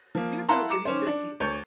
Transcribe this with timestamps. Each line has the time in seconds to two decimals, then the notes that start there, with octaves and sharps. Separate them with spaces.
0.15 F3 A#3
0.49 E4 F5 F#5 A5 A#5 C6
0.70 A#5 D6 C#7 E7
0.85 D#3 C#4 C5
1.07 D4
1.40 D2 C#5 G6